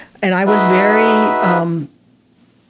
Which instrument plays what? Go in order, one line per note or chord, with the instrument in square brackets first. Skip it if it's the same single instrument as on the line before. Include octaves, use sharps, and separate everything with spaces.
[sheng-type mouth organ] D#4 F#4 G#4 B4 E5 B5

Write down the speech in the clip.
And I was very um,